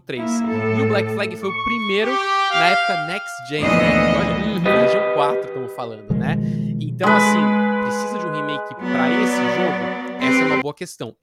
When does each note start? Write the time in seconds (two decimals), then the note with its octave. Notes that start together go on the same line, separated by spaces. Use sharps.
0.16 A#3 E4
0.48 A2 A4
1.43 C#6
2.01 G4
2.50 F5
3.61 D2 A#2 E3 F3 B3 D#5
4.66 G4 B4 D#5
6.10 B2 D#3 F3 G#3
7.03 G#3 B4
8.82 F#3 B3 D5
10.21 C4 G4 B4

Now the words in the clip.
3. E o Black Flag foi o primeiro na época Next Gen, né? Olha, uhum. PlayStation 4 estamos falando, né? Então, assim, precisa de um remake para esse jogo? Essa é uma boa questão.